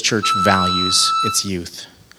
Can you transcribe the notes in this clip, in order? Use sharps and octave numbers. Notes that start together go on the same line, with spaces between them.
E6